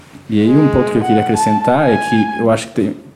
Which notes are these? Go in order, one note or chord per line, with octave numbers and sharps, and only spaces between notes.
G#3
F#5
A5
G#5